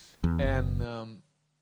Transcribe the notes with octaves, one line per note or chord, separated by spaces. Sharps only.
E2
F#1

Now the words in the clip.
En, um,